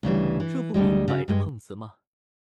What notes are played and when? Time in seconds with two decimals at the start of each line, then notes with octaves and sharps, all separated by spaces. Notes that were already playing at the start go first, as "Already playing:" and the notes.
0.03 D2 C#3 E3 G3
0.40 E3
0.74 D2 D3 G3 G#3
1.08 C#3 F#4
1.28 G2 G#3